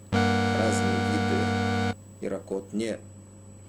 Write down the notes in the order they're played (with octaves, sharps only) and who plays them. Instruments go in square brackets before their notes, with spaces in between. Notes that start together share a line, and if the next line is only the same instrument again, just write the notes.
[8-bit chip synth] G2 A#3 F#5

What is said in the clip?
разные виды яракот, не